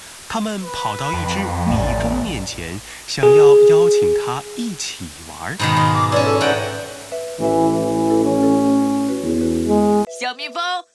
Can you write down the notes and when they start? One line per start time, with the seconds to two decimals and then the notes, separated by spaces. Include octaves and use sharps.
0.63 B4
1.13 F2
1.71 A1 D5
3.23 G#4
5.59 G#2 B2 D#3 B5
5.77 F4
5.94 D6
6.12 C#4 E4 D5
6.25 A4
6.41 G#2 D5 F#5 G5
7.40 A1 E3
7.73 E3
8.24 C#4
9.23 E2
9.68 G#3